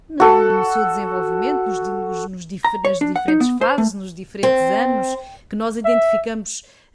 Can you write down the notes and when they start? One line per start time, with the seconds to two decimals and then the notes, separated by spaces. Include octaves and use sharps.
0.20 F#4 A4
2.65 A#5
2.85 C#5
3.01 D4
3.16 F#5
3.28 D#4
3.40 B3
3.61 C5
3.78 A3
4.43 C4
5.85 E5